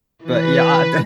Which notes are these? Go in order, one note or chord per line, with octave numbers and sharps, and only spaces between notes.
E3 B4